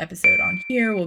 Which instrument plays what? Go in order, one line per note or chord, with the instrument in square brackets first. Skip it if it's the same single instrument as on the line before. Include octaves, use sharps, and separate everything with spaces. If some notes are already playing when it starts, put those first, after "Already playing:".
[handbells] D7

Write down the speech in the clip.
episode on here will